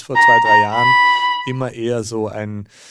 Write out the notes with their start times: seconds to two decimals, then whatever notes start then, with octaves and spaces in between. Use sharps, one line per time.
0.16 A#5
0.45 A#5
0.75 B5